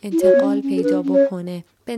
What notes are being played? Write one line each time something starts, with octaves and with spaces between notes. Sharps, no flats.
E4
F#4 C#5
B3
C#4
C#4
A4
D4 B4
C#4
C#5